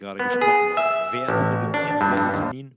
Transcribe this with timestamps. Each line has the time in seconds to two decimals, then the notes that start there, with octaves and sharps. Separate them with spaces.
0.19 B3
0.41 G#4
0.77 E5
1.28 A1
1.74 D4
2.01 G2
2.17 G2
2.34 D#2